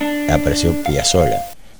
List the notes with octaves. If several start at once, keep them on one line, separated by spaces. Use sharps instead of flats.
D4
F5